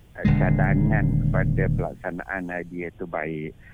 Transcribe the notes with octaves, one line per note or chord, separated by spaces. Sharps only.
D#1 D3 G#3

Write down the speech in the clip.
uh, cadangan kepada pelaksanaan dia itu baik